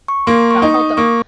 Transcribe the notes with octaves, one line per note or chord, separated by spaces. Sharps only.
C#6
A#3 C6
C#6
D#4
D#6
A#3 C#6